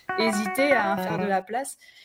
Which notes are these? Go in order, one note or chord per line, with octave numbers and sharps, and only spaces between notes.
F#4
E4
G4
F#4
F#4
F#4
F#4
D4
E4
F#3
E3
F#3